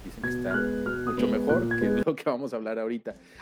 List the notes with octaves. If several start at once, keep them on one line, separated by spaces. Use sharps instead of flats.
B2 G#6
F6
G#3 B3 F#6
B2 F6
D#6
G#3 B3
A#2 F#6
G#6
G#3 B3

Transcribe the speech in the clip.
Dicen que está mucho sí. mejor que lo que vamos a hablar ahorita.